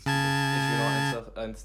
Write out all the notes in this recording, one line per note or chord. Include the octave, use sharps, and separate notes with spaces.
C#3 A5 G#6